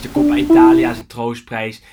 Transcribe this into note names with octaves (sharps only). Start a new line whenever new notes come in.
D4
E4